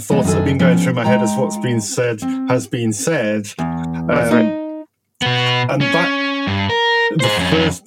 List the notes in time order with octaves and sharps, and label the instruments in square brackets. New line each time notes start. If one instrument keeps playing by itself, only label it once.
[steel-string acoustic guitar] E2 A#2 G3 G#3 B3
F#2 D#3 D4 A4 G#5
F3 G3 B3 C#4
G#3 G5 A#5
C4
[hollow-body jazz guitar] E2
D#4
[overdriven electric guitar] B2 B3
C#4
G2
A#4
G#4 C5
F2 C#4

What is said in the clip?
thoughts that have been going through my head as what's been said has been said. Um, and that the first